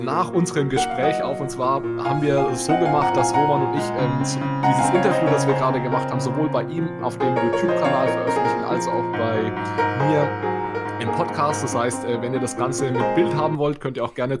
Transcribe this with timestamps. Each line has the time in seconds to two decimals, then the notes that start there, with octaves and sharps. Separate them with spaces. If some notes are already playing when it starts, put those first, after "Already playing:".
Already playing: A#2 A#3
0.12 A#3
0.33 F#3
0.55 F#3
0.76 A#3 F#5
0.90 F5
0.97 F#3
1.03 D#5 F#5
1.19 F#3
1.41 A#2
1.62 A#2
1.84 A#2
2.05 A#2 F5 G#5
2.26 A#2
2.37 F5 G#5
2.48 C4
2.69 C4 D#5 F#5
2.85 F5 G#5
2.91 A#2
3.01 F#5 A#5
3.12 A#2
3.18 F5 G#5
3.34 A#2 F#5 A#5
3.55 A#2
3.77 G#3
3.98 C#3
4.20 C4
4.41 C#3
4.63 G#3 F#5 A#5
4.79 F5 G#5
4.84 C4
4.94 C#5 F5
5.05 C4
5.11 C5 D#5
5.27 C#3 A#4 C#5
5.48 C#3 G#4 C5
5.69 C4
5.92 C4 A#4
6.13 C#3
6.34 C4
6.56 A#2
6.78 F3
6.99 A#2
7.20 A#2 G#4 C5
7.36 A#4 C#5
7.42 A#2
7.53 A#4 C#5
7.63 F3
7.68 C5 D#5
7.84 C4 C#5 F5
7.99 D#5
8.06 A#2 A#4 C#5
8.27 C4 A#4
8.36 G#4
8.45 A#2 A#4
8.70 F3
8.92 A#2
9.13 G#2
9.34 F#3
9.56 G#2
9.78 G#2 A#4
10.00 G#2 G#4 C5
10.21 G#2 A#4
10.42 F#3 G#4
10.64 G#2
10.75 A#4
10.85 G#2
11.07 A#3 G#4
11.28 G#2
11.50 G#2 A#4
11.72 C4
11.93 C4
12.14 G#3
12.35 C4
12.57 A#2
12.78 C4
12.94 A#4
13.00 G#3 G#4 C5
13.22 A#2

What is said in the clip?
nach unserem Gespräch auf. Und zwar haben wir so gemacht, dass Roman und ich ähm, zu, dieses Interview, das wir gerade gemacht haben, sowohl bei ihm auf dem YouTube-Kanal veröffentlichen, als auch bei mir im Podcast. Das heißt, äh, wenn ihr das Ganze mit Bild haben wollt, könnt ihr auch gerne